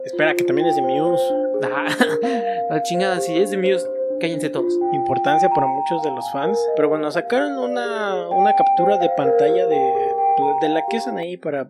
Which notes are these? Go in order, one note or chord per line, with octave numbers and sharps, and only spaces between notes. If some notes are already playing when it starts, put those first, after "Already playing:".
Already playing: C5
F4
F4
G5
C5
C5
D4
G#4
D4
A#4
F5
F5
F5
C5
G4
D4
C5
C5
D4
D4
F4
G5
G5
G5
A#5
A#5
F5
G#5
A#4
D#5
G4
F5
G4
D5
G#4
G#4
G5
G5
C5
F5
A#4
G4
G5
G#4
G5
A#5
F5
G4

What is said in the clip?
espera que también es de Muse. Ah, la chingada, si es de Muse, cállense todos. Importancia para muchos de los fans. Pero bueno, sacaron una, una captura de pantalla de, de la que usan ahí para,